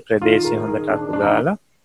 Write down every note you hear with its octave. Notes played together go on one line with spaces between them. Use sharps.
D#3 F4
A#4
D#3 G#4
D4
D#3 D4
D#4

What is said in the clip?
ප්‍රදේශය හොඳට අතු ගාලා